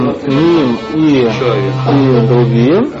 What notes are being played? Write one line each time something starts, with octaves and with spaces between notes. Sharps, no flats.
A3
C3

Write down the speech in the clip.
Ним и, человеком и другим.